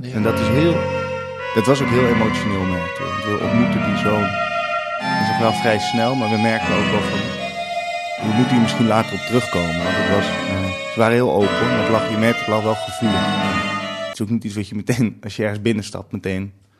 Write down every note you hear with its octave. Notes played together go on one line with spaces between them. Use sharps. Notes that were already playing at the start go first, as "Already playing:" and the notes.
F#2 C#3 F#3 A3 C#4 A#4 C5
B4 C#5
E2 B2 G3 B3 C5 D5
B4 C#5
C#5 D#5
E2 B2 G3 A#3 D5 E5
D#5 F5
C3 F3 G#3 G5 A5
F#5 G#5
F#5 G#5
F#5 G#5
F2 C3 D#3 G3 B3 D5 E5
C#5 D#5
D#5 F5
C#3 F#3 A3 D4 F#5 G#5
D5 E5
D#5 F5
F2 D3 F#3 A3 C4 D5 E5
C#5 D#5
C#5 D#5
F2 D3 F#3 B3 D5 E5
D5 E5
D#5 F5
E5 F#5
G#2 D#3 G3 B3 D4 E5 F#5
D#5 F5
D5 E5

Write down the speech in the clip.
Ja. En dat is heel, dat was ook heel emotioneel, merkten we. Want we ontmoetten die zoon en zijn vrouw vrij snel, maar we merkten ook al van, we moeten hier misschien later op terugkomen. Want het was, eh, ze waren heel open hoor, maar het lag, je merkt het lag wel gevoelig. En het is ook niet iets wat je meteen, als je ergens binnenstapt, meteen